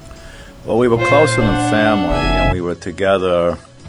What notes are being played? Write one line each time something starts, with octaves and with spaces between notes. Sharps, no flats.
A#2 F4 C5
D4 F#5
F#1 E5 G#5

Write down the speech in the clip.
Well, we were close in the family, and we were together